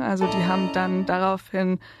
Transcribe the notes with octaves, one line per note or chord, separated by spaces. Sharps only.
C#4 E4 A4 D5 D#5 A5 A#5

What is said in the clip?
Also die haben dann daraufhin